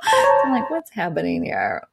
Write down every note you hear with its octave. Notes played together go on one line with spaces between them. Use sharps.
A5
C5
A#5
C#5
A5